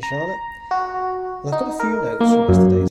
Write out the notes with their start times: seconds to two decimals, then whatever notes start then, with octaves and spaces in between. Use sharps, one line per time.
0.03 A#5
0.71 F#4
1.52 D#4
1.80 A#4
2.21 A#3
2.49 F#2